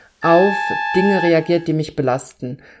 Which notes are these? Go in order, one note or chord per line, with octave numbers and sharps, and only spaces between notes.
G#5 A5